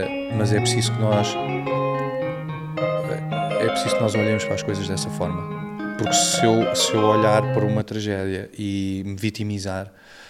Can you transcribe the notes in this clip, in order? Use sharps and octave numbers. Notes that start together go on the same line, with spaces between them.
C#4
A#2
A#2 F#4
G#3
C4 F4 G#4
F4 G#4
C#3
F#4
C#3 G#4 C5
C4
D#3
D#3
D#3 C5 D#5
D#3
G#3 C#5 F5
C5 D#5
C4
C#5 F5
G#3 C5 D#5
G#3 A#4 C#5
D#3
G#3
D#3
G#3
G#3
D#4
F3 C#5 F5
F3 C#5 F5
C4 C5 D#5
A#4 C#5
C4
G#4 C5
C3
C4